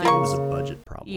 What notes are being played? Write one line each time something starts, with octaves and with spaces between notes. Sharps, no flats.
C#3 A#3 C#6